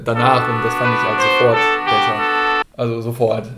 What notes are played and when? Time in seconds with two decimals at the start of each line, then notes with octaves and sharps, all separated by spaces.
0.16 B3 D4 F#4 A4
0.84 B4
1.18 C5
1.52 B3 D4 F#4 A4
1.86 G4
2.20 A4